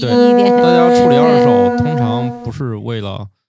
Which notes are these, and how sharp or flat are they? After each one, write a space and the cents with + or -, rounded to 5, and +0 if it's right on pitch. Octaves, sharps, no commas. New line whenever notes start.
B3 -25
B3 -45